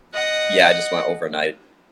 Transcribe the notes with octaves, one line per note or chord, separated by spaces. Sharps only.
D#5 F#5